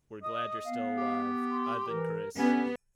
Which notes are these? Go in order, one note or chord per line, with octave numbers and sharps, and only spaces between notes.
D#5 D#6
B3 F5
G4
C6
E3 A#4
D3 B3 C#4 G4